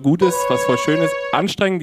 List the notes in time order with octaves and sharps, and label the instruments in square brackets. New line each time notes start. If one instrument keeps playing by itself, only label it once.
[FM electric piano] B4 [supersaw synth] C#5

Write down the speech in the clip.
Gutes, was voll Schönes. Anstrengend,